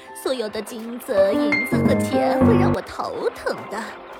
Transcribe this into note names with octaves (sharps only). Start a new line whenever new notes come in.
D5
D4
C7
F#1
G#2
C4
G1